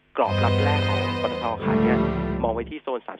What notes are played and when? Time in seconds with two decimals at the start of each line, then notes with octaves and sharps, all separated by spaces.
0.23 E2 G2 B3 C5 D#5
1.59 C#2 A2 D3 F3 G3 A3